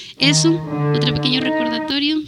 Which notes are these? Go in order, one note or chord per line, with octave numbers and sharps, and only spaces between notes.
D#3
D3
D#4